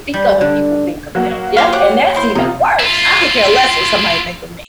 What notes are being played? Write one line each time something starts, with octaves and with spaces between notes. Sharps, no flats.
G3
D3
F#3 A#3 F#4
F4 G4 C5 F5
C#4 G4 C#5 F#5
G#3 E4 C5
C3 D#4 F4
E4 F4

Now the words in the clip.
think other people think of them, Yeah. and that's even worse. I could care less what somebody think of me.